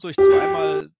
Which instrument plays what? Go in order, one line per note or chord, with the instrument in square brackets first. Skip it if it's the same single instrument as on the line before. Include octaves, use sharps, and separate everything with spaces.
[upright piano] G4